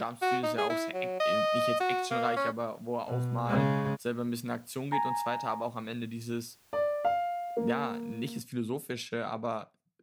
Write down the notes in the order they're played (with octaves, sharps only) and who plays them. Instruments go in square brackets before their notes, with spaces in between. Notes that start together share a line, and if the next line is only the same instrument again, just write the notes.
[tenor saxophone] F#4
D#4
G#4
E4
F#3
D#5
F#4
A#3
C#4
[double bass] B2
C#3 G#3
[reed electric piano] G#5 A#5
[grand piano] D5
F5
A#3